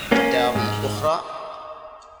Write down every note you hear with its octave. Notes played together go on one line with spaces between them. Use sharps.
A#3 C#4
G#2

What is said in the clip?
دار أخرى.